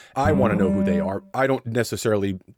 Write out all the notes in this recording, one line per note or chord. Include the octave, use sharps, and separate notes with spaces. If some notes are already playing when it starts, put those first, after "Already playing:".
G2
G3
G#2
F3
G3